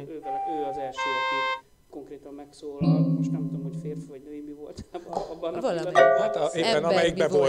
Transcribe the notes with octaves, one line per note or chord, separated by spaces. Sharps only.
G5
C5 A#5
D#3 E3 C4 C#4
G#4 C5 C#5 E5 F5 D6